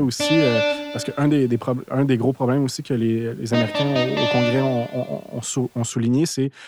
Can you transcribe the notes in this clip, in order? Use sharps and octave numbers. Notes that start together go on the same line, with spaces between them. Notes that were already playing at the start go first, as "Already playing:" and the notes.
D4
D#4
D4
D#4
D4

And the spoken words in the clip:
aussi. euh, parce qu'un des, des, un des gros problèmes aussi que les, les Américains au, au Congrès ont, ont- ont sou- ont souligné, c'est,